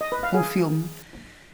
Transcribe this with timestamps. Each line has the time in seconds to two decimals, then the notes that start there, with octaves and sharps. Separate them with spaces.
0.01 D#5
0.12 B4
0.23 F5
0.34 G#4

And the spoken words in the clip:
para um filme.